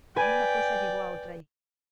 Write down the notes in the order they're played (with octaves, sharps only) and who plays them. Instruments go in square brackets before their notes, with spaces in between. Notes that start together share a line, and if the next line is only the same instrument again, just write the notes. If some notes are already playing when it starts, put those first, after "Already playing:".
[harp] B4 G#5 [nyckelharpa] D5 G5